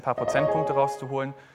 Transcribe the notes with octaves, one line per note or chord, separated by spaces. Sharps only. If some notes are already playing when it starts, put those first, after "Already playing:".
D#5
D#5
C#5
G#4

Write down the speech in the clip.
paar Prozentpunkte rauszuholen,